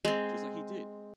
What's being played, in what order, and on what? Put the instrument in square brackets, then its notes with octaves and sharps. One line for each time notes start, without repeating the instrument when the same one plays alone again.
[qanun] G#3 C4